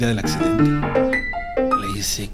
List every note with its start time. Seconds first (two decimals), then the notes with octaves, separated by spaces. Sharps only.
0.23 D#2
0.40 E4
0.59 D3
0.82 F#1
0.95 C4
1.13 B6
1.33 F5
1.57 C4
1.71 D#6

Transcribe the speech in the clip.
día del accidente. Le dice,